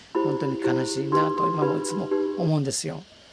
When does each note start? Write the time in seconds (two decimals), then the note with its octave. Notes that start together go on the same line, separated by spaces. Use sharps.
0.15 E4 G4 C5 B5
0.64 E4 G4 C5
1.12 D#4 G4 B4 C6
1.37 C6
1.62 D#4 G4 B4 B5
2.11 D#4 G4 B4